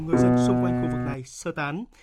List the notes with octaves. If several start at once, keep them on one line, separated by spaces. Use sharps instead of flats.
B2